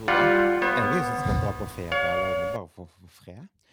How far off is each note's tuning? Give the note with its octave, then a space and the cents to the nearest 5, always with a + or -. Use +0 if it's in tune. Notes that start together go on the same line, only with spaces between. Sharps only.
G3 +0 F4 +0 F#5 +0
B3 +0 C5 +45
C#5 +35 F5 +35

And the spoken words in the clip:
hode. Jeg er jo sånn som skal dra på ferie alene bare for å få fred.